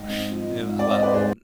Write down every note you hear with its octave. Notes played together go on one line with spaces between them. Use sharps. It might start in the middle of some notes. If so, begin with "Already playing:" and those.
Already playing: G#2 D#5 G5
C4
F3
G#2
C4 D5 F5
C5 D#5
G#2 B4 D5
G#4 C5